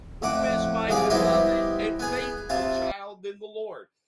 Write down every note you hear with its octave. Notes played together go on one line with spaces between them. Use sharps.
F2 A2 F#5 D6
C2 G#2 F3 G#4 D5 D6
G3 B3 E4 G4 C5 D#5
B3 G#4
C3 F4 A5